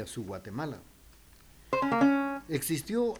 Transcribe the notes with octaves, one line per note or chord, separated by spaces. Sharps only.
C5
C#4
A#3
C#4